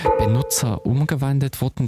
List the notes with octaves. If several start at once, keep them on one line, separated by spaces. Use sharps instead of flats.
A4 A#4 C5 A5